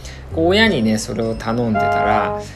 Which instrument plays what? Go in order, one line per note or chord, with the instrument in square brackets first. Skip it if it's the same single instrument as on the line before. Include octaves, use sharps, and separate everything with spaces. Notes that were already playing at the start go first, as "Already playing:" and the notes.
[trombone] G#3 [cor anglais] F5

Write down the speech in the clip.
こう親にねそれを頼んでたら